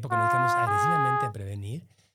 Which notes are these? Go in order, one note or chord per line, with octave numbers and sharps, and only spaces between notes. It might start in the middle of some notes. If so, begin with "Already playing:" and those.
F4
G#4